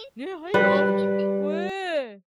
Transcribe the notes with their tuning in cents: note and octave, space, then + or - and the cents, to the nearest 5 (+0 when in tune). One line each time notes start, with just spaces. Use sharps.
G3 +5 B4 +0